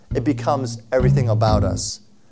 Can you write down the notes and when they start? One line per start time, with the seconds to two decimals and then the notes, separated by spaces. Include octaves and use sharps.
0.11 A#2
0.99 C#3 G3
1.16 A2
1.48 G#1 F2